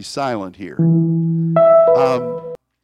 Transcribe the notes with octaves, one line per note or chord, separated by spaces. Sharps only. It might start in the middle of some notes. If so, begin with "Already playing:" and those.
E3
E5
B4